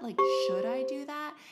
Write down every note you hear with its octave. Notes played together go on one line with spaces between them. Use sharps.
G4 C5 C#6